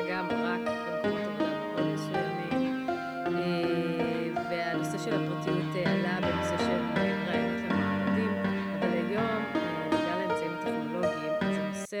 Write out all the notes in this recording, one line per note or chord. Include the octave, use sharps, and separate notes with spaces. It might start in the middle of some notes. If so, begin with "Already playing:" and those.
Already playing: D#4 A#4
A#3
D#5
G#3
D#4
D#3
G4
C4
F4
F3
F3
A#3
F4
D#3
D#3
D#3
G3
F2
A#3
G3
A#3
G2
G2
G3
A#3
C#3
D#4
D#4
A#4
A#3
D#5
G3